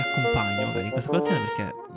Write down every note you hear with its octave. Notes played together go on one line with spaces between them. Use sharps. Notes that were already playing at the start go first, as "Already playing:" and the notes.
Already playing: F5
A#3
C3
A#2
C3
D3
A#4